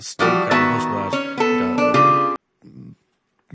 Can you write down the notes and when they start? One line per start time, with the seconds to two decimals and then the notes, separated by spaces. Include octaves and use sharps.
0.19 E3 F3 G3 F#4
0.51 D#3 B3 F#4 E5 A5
1.13 C#4 C#5
1.37 B3 A4
1.78 D4
1.94 C#3 F4 G4 G#4